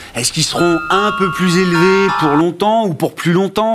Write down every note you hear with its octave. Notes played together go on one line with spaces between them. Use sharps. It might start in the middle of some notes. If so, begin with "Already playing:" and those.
D#6 F6 E7
C#6 F6 F7
A#5 C#6 F6 G6 A6 D#7
G#5 A5 B5 D6 E6 A6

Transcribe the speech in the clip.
Est-ce qu'ils seront un peu plus élevés pour longtemps ou pour plus longtemps?